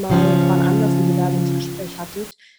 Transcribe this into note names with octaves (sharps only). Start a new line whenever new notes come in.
C#3 F3 C#4